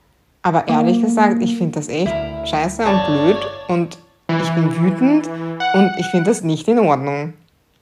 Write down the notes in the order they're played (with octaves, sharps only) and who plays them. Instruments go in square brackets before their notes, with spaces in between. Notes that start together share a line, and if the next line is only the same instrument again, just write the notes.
[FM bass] A#3
[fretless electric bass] D2 [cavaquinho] E4 A#4
[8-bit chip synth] G1 C#5 D5 [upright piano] A5
[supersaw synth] E3
F#5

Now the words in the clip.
aber ehrlich gesagt, ich finde das echt scheiße und blöd und ich bin wütend und ich finde das nicht in Ordnung.